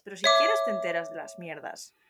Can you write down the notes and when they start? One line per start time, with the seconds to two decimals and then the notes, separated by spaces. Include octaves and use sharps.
0.24 C#5 E5 D6